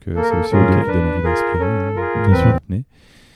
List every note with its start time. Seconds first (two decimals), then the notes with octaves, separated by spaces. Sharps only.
0.16 A#3 A4
0.22 A#4
0.30 A4
0.51 C#4 F4 G#4 A#4
0.88 D4 B4
1.24 F4 G#4 A#4
1.60 C#4 A4
1.96 F4 G#4 A#4
2.31 C4 B4